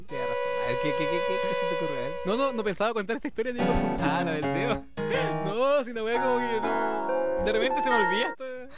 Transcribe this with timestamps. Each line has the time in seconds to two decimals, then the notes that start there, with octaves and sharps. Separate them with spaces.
0.11 B4 C#5
3.58 C#3 F3 G3 A3 B3
3.98 C#3 F3
4.42 C#3 F5
4.97 D#3 G#3
5.13 D#3 E3
6.14 B2 F#5 G#5 A#5
6.63 E3 F#3 C#4
7.09 C5
7.70 A5
7.91 A#4 C5 A#6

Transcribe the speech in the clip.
cantidad de razón. A ver, ¿qué, qué, qué, qué, qué se te ocurre? A ver. No, no, no pensaba contar esta historia, digo. Ah, lo del dedo. No, si no voy como que no. De repente se me olvida hasta,